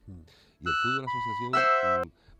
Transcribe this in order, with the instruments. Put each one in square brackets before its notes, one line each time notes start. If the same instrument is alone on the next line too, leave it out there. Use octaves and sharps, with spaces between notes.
[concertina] E6 F#6
B5
[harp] C5 F#5 E6 [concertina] E5